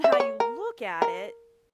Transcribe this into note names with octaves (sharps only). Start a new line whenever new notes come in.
E5
D5
C#5
A#4
A#4